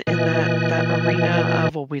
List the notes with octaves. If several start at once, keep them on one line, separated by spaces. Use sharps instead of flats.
A#2 E3 D#5 G#5 F#6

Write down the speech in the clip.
in that that arena of well we